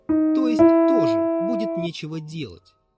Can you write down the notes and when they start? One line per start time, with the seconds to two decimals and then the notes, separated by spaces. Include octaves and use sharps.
0.09 D#4
0.59 E4